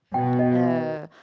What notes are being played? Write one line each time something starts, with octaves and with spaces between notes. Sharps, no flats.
B2 G5
D#5